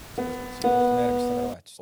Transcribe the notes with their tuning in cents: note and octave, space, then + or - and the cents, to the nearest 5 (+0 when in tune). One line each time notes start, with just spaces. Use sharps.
B3 +15
B3 -15